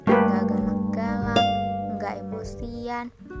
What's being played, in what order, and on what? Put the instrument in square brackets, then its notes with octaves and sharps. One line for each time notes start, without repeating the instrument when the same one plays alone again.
[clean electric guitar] G2 [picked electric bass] A3 [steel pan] A#3 G4 B4
[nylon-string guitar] F5